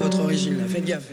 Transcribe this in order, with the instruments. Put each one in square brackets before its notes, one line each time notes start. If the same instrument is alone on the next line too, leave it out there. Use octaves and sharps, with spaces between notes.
[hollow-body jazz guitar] F#3 [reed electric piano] G3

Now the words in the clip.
votre origine, là. Faites gaffe.